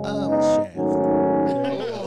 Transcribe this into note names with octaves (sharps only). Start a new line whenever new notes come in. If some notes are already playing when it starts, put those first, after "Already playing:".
Already playing: F#2 C#3 G#3
B3 D#4
G#2 D#3 F#3 A3 C#4